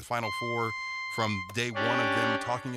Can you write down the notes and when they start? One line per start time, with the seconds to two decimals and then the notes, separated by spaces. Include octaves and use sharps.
0.22 C6
1.75 C#4 D4 G4 D5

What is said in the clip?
Final Four from day one of them talking